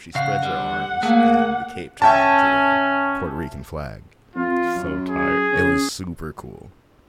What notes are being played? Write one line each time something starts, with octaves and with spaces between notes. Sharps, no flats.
C#3 F5 F#5
D3 G3
A3 A#3 G#4
C#4 E5 G5 A5
F2 F4
F#2
G#4
C#3